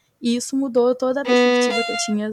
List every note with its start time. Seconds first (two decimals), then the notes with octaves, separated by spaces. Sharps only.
1.26 B3
1.72 F5